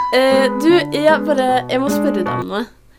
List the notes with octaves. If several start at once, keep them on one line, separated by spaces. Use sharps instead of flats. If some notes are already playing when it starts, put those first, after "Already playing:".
Already playing: B5
G#3 B3
D3
G#3 B3
B2
G#3 D4
B2